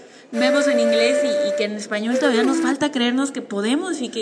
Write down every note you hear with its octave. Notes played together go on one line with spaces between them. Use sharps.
D5
C5
B4
A4
F#4
E4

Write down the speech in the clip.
vemos en inglés y, que en español todavía nos falta creernos que podemos y que,